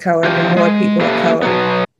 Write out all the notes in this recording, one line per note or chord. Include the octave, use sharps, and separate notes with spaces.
E3 F4 G4
G#3
A#3 G4 A4 B4 E5 F5
B2 F#3 B3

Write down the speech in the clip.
color and more people of color